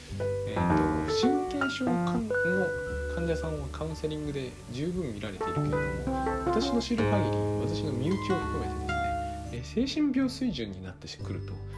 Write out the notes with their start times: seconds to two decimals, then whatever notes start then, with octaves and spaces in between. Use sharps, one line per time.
0.20 B4
0.56 F2
0.70 D#2
1.08 A4
1.23 F#4
1.61 F6
1.87 F3
2.30 B4 F#6
5.41 A4
5.56 D3
5.73 B4
6.07 C4
6.26 A4
6.47 F4
6.62 C#4
6.98 G#2
8.11 C6
8.30 F#4
8.89 F5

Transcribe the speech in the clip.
えーと、神経症の患者さんはカウンセリングで十分見られているけれども私の知る限り私の身内を含めてですね、え精神病水準になってくると,、